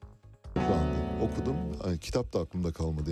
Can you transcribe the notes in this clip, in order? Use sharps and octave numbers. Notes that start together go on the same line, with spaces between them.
D2 C3 F#3 B3